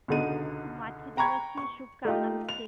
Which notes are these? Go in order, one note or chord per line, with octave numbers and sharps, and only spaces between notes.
C#2 B2 D3 D#4 D#7
G5 A#5 B5 C#6 G#6
C#6
A3 D#4 F4 G4
F7